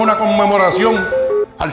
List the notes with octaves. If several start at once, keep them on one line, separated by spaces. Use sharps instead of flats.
E6
E5
G#5
B6
F#4
F#6
C5
G#4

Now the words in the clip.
una conmemoración al